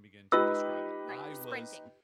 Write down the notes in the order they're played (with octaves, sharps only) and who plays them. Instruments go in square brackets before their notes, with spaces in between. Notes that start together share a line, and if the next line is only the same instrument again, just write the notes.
[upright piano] D#4 G4 B4 [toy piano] F4 E6